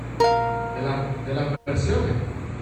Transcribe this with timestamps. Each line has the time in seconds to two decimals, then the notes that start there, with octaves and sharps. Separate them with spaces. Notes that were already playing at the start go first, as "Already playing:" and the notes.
0.20 A#4 F5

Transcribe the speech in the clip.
de, la, de las versiones.